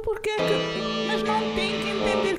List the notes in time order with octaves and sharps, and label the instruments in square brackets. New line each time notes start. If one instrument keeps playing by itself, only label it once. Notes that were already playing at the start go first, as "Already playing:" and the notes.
[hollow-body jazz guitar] E3 A4 D#5 [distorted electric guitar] G3 [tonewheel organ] C4 G#4 C5
[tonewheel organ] A3 D5
[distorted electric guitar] G#2
A2 D3
[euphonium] G#2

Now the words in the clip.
porque é que. Mas não tem que entender.